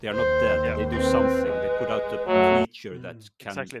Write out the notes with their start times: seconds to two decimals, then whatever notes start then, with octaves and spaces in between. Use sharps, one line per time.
0.12 D#2 C5
0.93 C4 B4
1.48 G#3
2.27 F#2 F#3 A3 F#5